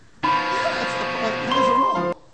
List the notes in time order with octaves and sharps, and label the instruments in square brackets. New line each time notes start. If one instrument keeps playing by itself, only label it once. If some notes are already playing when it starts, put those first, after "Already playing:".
[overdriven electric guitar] B2 F3 [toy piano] D#4 B5
[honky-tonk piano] C5 B5 [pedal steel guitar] C6
[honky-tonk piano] F3 F5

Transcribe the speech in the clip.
yeah, it's, it plays a role.